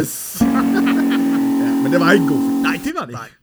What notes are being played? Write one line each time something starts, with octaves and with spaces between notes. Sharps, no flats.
A#3 C#4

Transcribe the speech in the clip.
Yes! ja, men det var ikke en god film. Nej, det var det ikke.